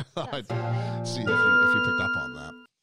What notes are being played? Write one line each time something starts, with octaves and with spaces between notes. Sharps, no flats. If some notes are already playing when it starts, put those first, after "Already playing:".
A#2 F3 G4
B3 A4 F6